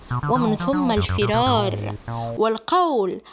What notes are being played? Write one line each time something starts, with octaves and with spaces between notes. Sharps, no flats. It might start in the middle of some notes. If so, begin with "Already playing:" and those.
B2
D3
D#3
F3
D#3
F3
F#3
F3
F#2
F#2
A#2
B2
G#2
A#2
G#2
A#2